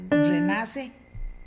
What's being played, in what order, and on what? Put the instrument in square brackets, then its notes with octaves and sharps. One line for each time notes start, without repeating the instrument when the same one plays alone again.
[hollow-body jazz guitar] D4